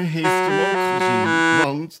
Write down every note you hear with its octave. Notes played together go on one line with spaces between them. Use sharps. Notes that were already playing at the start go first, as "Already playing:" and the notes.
F#3
G3
F#3
F#3
E3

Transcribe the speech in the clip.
heeft hem ook gezien, want